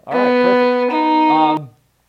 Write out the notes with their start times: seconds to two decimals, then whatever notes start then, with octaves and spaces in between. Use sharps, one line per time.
0.12 B3
0.91 D#4